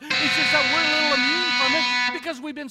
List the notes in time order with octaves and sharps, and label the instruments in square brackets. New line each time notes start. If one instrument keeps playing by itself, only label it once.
[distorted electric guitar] B3 C5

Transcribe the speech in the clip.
It's just that we're a little immune from it because we've been